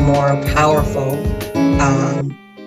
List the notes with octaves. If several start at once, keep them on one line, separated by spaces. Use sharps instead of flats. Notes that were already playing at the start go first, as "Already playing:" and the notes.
Already playing: C#3 D4 F#4
D2
G#3
G#3
E3 C#4 E4
A2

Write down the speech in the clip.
more powerful um,